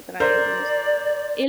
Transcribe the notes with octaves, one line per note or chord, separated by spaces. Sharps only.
A#4 C5 D5